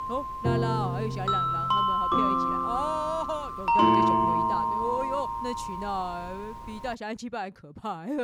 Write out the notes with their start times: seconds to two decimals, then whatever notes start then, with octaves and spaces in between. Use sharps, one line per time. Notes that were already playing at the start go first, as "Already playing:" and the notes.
Already playing: C6
0.44 C3 F3 A#3
1.28 E6
1.70 C6
2.12 F3 C4 F4 D6
3.68 A#5
3.79 A#2 A3 E4 C6